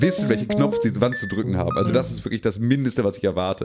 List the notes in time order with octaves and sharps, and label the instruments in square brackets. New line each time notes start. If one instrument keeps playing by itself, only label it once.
[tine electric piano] C#5
G#3
G#3
A#4
C3
A6
B2
D#6
F3
A1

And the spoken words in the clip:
wissen, welchen Knopf sie wann zu drücken haben. Also das ist wirklich das Mindeste, was ich erwarte.